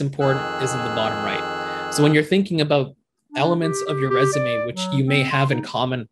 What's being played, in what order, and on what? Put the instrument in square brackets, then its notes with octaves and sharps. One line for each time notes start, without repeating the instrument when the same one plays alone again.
[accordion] F2 D#3 G#4 E6 F#6
[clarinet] D4
G4
G4
G4
D5
F#3
C4
C6
D#4